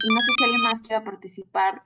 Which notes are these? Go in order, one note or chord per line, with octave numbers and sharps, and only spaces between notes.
G6
D6
G#6
D6
D#6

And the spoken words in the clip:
Y no sé si alguien más quiera participar.